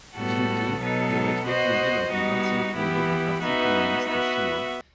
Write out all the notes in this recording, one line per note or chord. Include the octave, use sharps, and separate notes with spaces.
A2 G3 B3 F#4 A4
B2 F#3 B3 D#4 A4
B3 F#4 C5 D#5
G3 B3 D#4 F#4
E3 B3 E4 G4
B3 D#4 F#4 B4 E5
B3 F#4 B4 E5